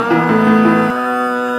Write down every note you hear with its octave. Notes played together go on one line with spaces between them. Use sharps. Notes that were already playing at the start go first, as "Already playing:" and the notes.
Already playing: A#3
E3
A2
A2
E3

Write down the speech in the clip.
Ah.